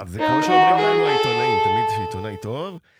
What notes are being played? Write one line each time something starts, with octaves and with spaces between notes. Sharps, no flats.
D#4
F#4
G#4
A4